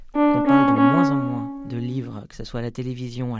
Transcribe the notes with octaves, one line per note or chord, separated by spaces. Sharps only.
D4
C#4
C#4